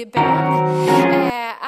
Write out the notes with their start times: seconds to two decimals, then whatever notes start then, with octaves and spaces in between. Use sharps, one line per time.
0.17 D#3 F#3 C4 F#4 A#4
0.87 F3 G#3 C#4 F#4 A#4
0.99 F4 G#4
1.11 F4